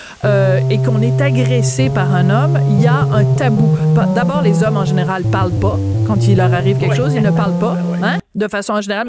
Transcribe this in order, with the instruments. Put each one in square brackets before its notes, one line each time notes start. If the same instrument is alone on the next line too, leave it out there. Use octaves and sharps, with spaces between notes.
[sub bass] C3
C3
C#3
D#3
D3
C#3
C3
C#3
D#3
D#3
F#3
F3
F3
E3
D3
D3
A2
G#2
G#2
G2
G2
A2
A#2
B2
C3
C#3
D3
E3
F3